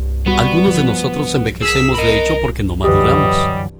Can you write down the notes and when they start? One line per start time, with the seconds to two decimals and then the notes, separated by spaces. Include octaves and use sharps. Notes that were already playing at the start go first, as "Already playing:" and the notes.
0.26 G3 B3 F#4 B4
0.68 F3
1.62 G#4 E6 B6
1.94 A#4 D#5 B5
2.84 F#2 D3 E3 G3 G4 B4 D#5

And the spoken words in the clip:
Algunos de nosotros envejecemos de hecho porque no maduramos.